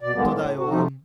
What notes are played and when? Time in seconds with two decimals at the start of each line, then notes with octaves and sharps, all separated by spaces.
0.01 B2 D5
0.14 D#2 D3 G3 G#3 A#3 B3
0.28 A2
0.58 D3 F#4
0.69 E2 C3 F3 G3 D#4